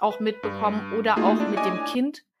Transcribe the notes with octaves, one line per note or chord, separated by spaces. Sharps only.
B4
G2
A3 A#3 D#4 F4 F#4 G#4
D4 E4 D5
C#5 D#5 G#5 D6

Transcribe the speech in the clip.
auch mitbekommen oder auch mit dem Kind